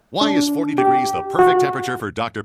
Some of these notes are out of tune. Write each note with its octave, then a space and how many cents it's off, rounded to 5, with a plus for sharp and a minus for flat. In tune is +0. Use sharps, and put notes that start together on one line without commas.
D4 -25
G4 -15
F#4 -20